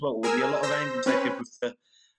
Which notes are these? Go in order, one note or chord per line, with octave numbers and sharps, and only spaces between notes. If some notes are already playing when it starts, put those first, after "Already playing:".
G#4 A#4 G#5 E6
C5 E6 G6 A#6
C4 C#4 B4